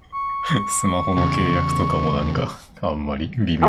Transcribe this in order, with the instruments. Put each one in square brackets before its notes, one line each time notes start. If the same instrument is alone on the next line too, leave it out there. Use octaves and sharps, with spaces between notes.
[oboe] C#6
[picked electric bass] E2 C#3